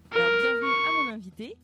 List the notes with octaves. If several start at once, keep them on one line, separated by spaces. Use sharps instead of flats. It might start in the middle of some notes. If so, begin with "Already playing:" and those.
A#4
C#6